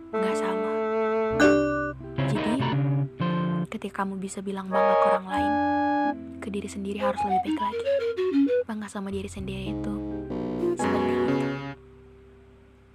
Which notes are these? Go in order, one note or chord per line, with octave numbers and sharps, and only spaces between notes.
A3
D4 G4 D5 D6 F#6
C#3 C4 C#4 E4 F4
D#4 E4 G4 G#4 A#4 D#5
C3 A3 F#4 A4 A#5 B5
C#3 D4
D3 F3 C5
A#4 C#5 D#5 G#5
D4 G#5
C5
G#5
F#5
D#4
B5
A#4
C#5
A#4
F#4
C#4
B4
G#2
B1
F4
F#2 B2 G#3 F#4 G#5
C#3 C#4